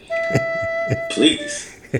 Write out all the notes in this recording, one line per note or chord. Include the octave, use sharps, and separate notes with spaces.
E5
D5